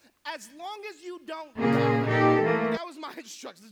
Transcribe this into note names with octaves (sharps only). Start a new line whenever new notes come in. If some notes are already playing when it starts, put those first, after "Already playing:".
A#2 C#3 A#3 G#4
A#2 D#4 G4 A4
E3 A3 A#3